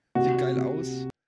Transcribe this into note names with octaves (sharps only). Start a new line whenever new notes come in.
C3 F#4
C3